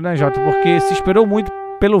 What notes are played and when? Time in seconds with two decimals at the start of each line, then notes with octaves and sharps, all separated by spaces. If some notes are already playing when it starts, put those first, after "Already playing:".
0.19 G4
1.32 G4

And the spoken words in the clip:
né, Jota? Porque se esperou muito pelo